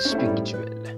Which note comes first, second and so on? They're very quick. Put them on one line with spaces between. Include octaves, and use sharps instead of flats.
C#4 D#4 A3 E4 G3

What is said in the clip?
spirituel.